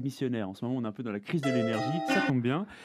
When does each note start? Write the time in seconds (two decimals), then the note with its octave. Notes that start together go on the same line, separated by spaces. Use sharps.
1.43 A4 C5 E5
1.73 D#4 D#5 E5 G5
2.08 C4 D4 F4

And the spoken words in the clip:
missionnaires. En ce moment, on est un peu dans la crise de l'énergie, ça tombe bien.